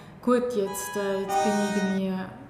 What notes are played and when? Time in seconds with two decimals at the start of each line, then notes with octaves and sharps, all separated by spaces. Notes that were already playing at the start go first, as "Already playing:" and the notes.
0.66 G#5 B5
1.29 D#4 G4 D#5 F#5